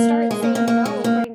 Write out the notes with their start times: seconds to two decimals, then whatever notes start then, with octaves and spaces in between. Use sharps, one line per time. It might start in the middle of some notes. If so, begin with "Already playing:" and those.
Already playing: A#3
0.31 G#3
0.42 A#3
0.55 A#3
0.68 A#3
0.85 G#3
1.04 A#3